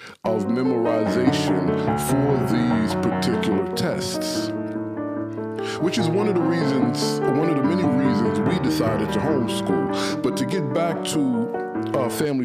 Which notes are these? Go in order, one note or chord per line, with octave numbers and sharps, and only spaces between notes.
F#3
C4
A4
D#4
F#2
D3
F#2
A3
D2
C3
F#3
D#3
F#2
F#3
F#2
A3
F#3
A#3
F#3
D#4
A2
A3
A2
D4
A2
A3
G4
D#4
A#2
F#3
C4
A3
D3
A3
G4
D4
G2
D3
G2
A3
D#2
D#3
D#2
G3
A2
G3
G4
D4
D#3
G3
A4
D4
F#3
A#3
A#4
F#4
A2
A3